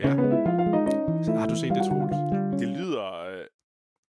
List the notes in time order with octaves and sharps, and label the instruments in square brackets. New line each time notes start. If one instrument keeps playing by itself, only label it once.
[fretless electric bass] C#3 [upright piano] C#4 C#5
[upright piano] B3 B4
[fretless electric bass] G#3
[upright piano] E4 E5
[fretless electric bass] F3 [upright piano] F4 F5
[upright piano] F4 F5
[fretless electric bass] G#3
[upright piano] D#4 D#5
[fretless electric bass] C#4 [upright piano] D#4 D#5
[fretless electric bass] E3
[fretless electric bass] A3 [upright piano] E4 E5
[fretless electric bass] E3
[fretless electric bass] G3 [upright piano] F4 F5
[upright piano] F#4 F#5
[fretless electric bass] D3 [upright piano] F#4 F#5
[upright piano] F4 F5
[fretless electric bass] D3 [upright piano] F4 F5
[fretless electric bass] G3
C#4